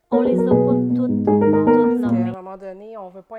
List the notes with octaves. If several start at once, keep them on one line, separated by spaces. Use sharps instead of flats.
B3 A#4 C#5
G#4 B4
F#3
A#4
B2 G#4 B4
B3
B3
G#2
G#2 G#4
A#4
D#3
A#4
B3 A#4
B3
A#2